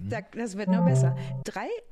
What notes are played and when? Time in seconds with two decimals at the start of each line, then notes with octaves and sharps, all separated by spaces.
0.66 F#3
0.77 F3
0.89 C3